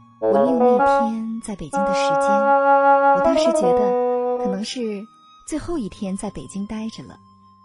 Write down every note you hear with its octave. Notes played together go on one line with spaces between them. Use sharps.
A2
C#3
E3
B3
C#4
C#4
E4
D#4
E4
D#4
B3
B3